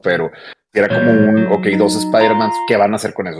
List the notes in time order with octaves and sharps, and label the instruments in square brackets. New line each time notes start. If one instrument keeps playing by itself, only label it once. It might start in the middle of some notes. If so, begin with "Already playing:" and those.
[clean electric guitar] A#2 E3 G3 [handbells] C#5 G6
[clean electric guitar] F#3
[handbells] D#4
[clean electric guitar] F4 [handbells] A#5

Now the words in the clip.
Pero era como un, ok, dos Spider-Mans, ¿qué van a hacer con eso?